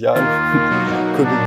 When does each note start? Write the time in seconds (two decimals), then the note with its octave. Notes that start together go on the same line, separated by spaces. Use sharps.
0.14 D#2 D#3 A#3 F4
0.69 B2 F#3 A#3 D#4 F#4
1.25 D4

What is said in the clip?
Jahren gucke ich